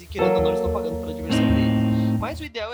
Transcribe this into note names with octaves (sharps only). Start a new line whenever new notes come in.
F#3 A#3 A4
A2 C4 D#4